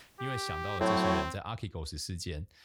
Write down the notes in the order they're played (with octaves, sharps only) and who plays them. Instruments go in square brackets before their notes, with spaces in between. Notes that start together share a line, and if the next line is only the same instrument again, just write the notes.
[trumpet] G4
[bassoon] A2 [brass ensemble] F#3 C#5 [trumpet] C4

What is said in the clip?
因为想到了这些人在 Archegos 事件，